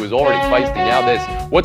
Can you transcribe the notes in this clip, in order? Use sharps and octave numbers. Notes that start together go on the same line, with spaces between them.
C#4
F#4